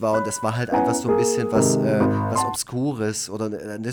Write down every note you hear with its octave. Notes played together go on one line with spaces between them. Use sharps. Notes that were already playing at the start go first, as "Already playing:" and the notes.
C#5 B5 F#6
B3 C#4 E4 F#5 G#5 A#5
A#3 G#4
C3 D#3 G#3 G4 A4 A#4
G#1
F#5 A5 C6